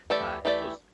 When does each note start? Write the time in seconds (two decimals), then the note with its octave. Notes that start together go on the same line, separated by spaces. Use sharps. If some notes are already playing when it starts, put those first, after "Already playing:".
0.10 E3 A3 E4 G4 D5
0.45 E3 A3 E4 G4 D5